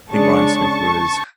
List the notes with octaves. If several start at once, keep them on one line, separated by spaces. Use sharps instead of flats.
C#3 G#3 D4 A5 C#6